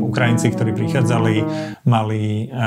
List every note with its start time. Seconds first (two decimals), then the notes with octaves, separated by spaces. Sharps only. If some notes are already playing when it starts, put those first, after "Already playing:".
Already playing: A#2 G#3 D#4
0.22 E3
0.50 F#3
0.78 E3
1.34 D#3